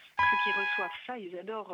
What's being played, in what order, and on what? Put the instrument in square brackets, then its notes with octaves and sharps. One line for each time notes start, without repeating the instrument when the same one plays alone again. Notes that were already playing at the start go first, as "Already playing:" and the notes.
[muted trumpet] G#5 [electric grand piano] B5 G#6